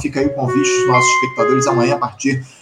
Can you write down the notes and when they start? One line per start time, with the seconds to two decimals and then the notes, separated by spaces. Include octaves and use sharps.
0.18 C#5
0.47 F#4
0.94 C6
1.39 G#4
1.68 F4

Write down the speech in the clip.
Fica aí o convite dos nossos espectadores amanhã, a partir